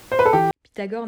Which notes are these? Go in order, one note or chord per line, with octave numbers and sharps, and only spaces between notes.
C5
B4
A4
E3 G4